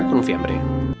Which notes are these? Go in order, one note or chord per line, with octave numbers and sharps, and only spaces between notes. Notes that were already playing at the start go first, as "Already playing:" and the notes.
Already playing: C4
D#2 C#3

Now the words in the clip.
Mm. con un fiambre.